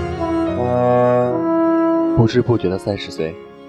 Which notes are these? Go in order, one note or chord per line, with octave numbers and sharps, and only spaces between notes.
E4
B2
E4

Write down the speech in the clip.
不知不觉的三十岁，